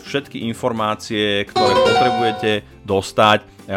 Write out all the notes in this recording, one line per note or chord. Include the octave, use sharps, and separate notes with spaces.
F#4
B4
C5
A#4
F#5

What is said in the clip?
všetky informácie, ktoré potrebujete dostať,